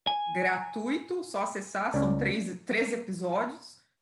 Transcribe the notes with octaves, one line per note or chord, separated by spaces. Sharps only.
G#5
C#2 C#4 D5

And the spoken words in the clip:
gratuito, só acessar, são três, 13 episódios,